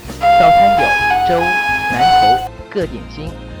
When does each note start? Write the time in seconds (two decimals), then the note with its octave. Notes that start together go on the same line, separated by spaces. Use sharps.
0.22 F5
0.80 G#5
1.10 F#5
1.40 G#5
1.98 F#5